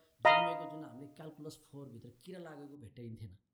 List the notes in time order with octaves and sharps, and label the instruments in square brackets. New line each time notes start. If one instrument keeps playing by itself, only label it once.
[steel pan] D#5 F5 A#5 B5